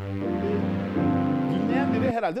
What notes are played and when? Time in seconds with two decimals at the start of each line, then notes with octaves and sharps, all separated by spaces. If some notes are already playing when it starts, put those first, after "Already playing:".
Already playing: G2
0.21 F2 G3 A#3 F4
0.95 G2 D3 F3 C4
1.70 A2 F3 C4 F4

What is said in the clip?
e, dinleyen biri herhalde